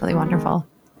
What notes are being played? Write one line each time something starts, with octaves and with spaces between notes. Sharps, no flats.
F#3 B3
B3
D#3 G#3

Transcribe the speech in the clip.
really wonderful.